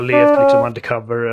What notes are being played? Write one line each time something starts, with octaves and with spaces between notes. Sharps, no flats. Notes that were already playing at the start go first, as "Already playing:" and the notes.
D4
C#4